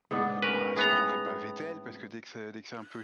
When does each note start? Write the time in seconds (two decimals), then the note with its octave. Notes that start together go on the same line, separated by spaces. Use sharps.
0.11 G#2 B3 D4
0.42 C#4 A#4 B4
0.76 A2 B3 G#4 A#5